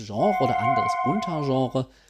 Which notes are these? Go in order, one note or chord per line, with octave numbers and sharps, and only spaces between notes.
F5 F#5 C6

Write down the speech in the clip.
Genre oder anderes Untergenre